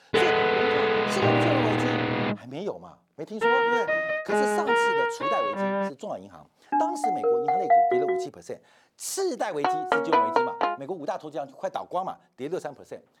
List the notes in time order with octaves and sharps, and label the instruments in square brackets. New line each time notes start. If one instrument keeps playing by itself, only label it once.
[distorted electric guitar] G#3 B3 [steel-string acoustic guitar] A4 B4 F#5
[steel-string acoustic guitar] A#2 D#4 G4
[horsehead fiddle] A#4
D#5
G#3
A#4
C#5
G3
[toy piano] D4
F#5
A#4
F#5
F5
F#4
F#4
[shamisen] F#4
A#3 C#4
B3 E4 B4
A#4
G#3 F4